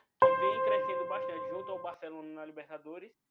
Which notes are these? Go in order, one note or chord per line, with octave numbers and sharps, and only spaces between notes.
C5